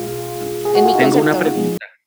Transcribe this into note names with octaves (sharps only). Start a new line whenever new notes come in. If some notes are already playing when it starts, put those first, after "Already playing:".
Already playing: B1 B2 G#3 F4 G#4
G#4
F#4
F4
D#4
F3 G#3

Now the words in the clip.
Mm. En mi Tengo una pregunta.